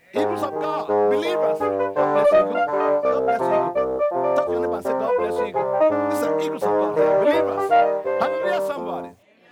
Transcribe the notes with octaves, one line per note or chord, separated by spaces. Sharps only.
G#2 G4
D#3 G#3
G#2
D#3 G#3
G2 G#4
B4
D3 G3 C5
D5
D5
G2 D#5
F5
D3 G3
D#5
C2 D5
F5
C3 F3
D#5
C2 D5
D5
C3 F3
D5
F2
C3 G3
B4
F2 C5
B4
C3 G3 G#4
G4
D#4
G#2 D4
D#3 G3
G#2
D#3 G3
D4
G2 D#4
G4
D#3 G3 F5
D#5
G2 C5
D#3 G3
F2